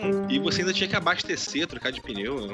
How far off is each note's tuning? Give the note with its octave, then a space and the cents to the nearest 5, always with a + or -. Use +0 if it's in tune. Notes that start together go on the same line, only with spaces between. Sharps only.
G3 +10 G4 +0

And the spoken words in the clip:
e você ainda tinha que abastecer, trocar de pneu.